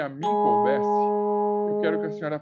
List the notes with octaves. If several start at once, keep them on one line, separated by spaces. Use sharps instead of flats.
G#3 G#5 B5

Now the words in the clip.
a mim coubesse, eu quero que a senhora